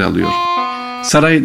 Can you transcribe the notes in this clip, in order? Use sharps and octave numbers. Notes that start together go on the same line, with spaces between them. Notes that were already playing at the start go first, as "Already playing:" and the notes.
F4
B3